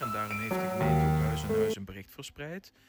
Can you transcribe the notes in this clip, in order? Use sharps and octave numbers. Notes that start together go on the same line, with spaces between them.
E6
D7
F#3
D#2
A3